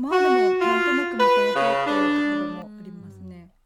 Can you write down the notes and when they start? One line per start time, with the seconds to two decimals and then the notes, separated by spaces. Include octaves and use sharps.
0.11 F#4
0.61 F4
1.19 B4
1.55 C#3
1.86 D4